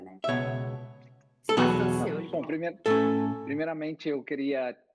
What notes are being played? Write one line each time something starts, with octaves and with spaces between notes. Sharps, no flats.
E5
C#2 B2 B3 C#5
A4
E2 B2 F#3 B3 F#4
A2 A3 C#4 A4